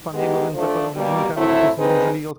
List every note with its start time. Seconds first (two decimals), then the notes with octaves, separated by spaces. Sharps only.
0.13 G#3 B3 D#4 G4
0.54 F3 A3 D4
0.95 B2 G3 A#3
1.36 F#3 A3 C4 E4
1.76 G3 C4 D#4 G#4 B4